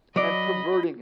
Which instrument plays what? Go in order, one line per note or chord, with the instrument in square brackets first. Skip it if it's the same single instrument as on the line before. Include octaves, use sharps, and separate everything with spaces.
[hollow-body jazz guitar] F#3 D5 [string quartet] D#5 B5